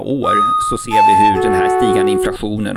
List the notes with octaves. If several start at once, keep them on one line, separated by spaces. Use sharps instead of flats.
D#6
A5
F#4 A4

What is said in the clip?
år, så ser vi hur den här stigande inflationen